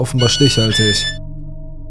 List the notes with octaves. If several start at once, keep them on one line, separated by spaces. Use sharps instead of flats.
F#6
A6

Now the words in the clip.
offenbar stichhaltig.